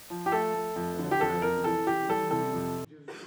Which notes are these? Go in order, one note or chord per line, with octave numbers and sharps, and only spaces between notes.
F3
G4
A3 A4
A3
F2
D3
G4
F2 A4
F2 A#4
E3 A4
E3 G4
G3 A4
C3 A4
F2